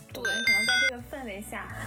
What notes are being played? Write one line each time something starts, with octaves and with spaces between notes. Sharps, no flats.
G6
C7
F#6